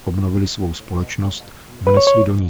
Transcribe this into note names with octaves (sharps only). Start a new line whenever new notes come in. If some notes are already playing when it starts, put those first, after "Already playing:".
B4
C#5
C#5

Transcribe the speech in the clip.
obnovili svou společnost, vnesli do ní